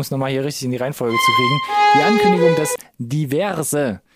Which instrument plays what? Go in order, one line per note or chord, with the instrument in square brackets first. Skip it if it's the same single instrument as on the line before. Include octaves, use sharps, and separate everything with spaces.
[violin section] C6
G#4
B4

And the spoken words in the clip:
es nochmal hier richtig in die Reihenfolge zu kriegen, die Ankündigung, dass diverse,